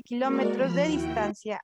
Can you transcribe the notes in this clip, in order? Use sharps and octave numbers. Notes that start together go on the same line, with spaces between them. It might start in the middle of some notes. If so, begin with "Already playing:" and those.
G#3 A#3 F#4 A#4 D5
F3 B5 F6
D#2 E4 F#4 G5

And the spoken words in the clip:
kilómetros de distancia